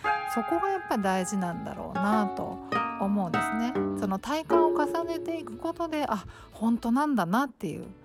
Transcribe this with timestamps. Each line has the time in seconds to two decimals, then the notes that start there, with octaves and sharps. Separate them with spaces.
0.04 G#4 F5 G5 G#5
1.95 C#4
2.12 F#4
2.72 A#3 D#5
3.34 D#4 E5 F#5
3.75 G2
4.50 D4 F4 G#4 A4 C#5 G#5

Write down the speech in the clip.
そこがやっぱ大事なんだろうなと思うんですね。その体感を重ねていくことであ本当なんだなっていう